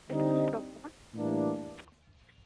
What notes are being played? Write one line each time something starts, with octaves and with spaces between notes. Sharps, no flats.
D3 G3 C4 D#4
A2 E3 G3 A#3 D4